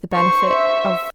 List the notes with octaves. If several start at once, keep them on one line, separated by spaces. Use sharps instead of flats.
C5 C#6
E5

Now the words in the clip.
the benefit of